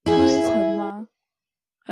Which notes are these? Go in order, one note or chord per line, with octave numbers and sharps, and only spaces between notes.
E4 G#4